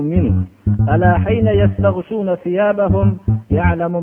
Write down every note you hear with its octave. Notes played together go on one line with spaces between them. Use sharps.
F#2
F#2
G#2
A2
A2
G#2
F#2
G2
G#2
G2
G#2
G2
G2
G2
G#2
A2
G2
F2